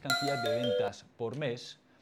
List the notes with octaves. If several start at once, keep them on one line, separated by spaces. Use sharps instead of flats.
F5 F6
F5
D5
B4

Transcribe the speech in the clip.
cantidad de ventas por mes,